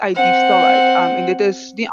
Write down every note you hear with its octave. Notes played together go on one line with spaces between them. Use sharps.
C4 F#5